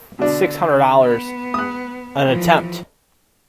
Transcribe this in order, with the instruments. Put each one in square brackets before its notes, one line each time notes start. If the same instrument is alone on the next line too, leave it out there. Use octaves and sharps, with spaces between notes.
[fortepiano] B2 D4 [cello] D3
[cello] B3
[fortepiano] D#6 F#6
[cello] E3 F3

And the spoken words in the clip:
six hundred dollars an attempt